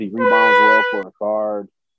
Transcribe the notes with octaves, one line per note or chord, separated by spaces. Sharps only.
B4